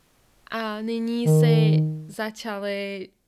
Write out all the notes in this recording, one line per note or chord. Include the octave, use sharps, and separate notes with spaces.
D#3